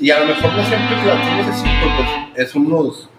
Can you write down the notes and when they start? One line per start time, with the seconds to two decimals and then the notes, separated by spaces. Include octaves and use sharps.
0.12 C4
0.41 A2 B3 D4
1.65 F#1 D3